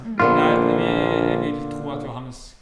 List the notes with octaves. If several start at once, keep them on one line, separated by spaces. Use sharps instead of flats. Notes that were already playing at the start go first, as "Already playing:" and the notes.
A#1 A#2 D3 B3 F4